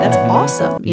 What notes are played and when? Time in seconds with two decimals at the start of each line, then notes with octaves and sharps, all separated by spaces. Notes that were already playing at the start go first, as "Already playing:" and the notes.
Already playing: E3 B3 C#5 F#5
0.12 C#5 F#5
0.35 B4
0.59 E3 B3 C#5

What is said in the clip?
That's awesome, you Mm-hmm.